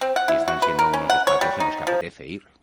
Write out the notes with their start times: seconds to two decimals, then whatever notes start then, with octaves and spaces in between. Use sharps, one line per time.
0.01 C4
0.16 F#5
0.28 E4
0.48 F#4
0.62 B4
0.79 A#4
0.93 C#4
1.10 F#5
1.27 C#5
1.41 G3
1.60 D#4
1.87 F3